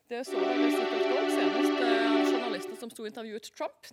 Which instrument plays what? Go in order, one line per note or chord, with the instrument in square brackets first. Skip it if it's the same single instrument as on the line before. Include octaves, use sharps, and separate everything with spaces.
[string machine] D4 F#4 G4 D5 E5